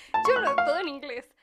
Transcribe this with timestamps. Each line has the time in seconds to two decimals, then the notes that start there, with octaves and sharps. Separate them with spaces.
0.14 A5
0.25 C#6
0.36 F#6
0.47 C#6
0.58 F5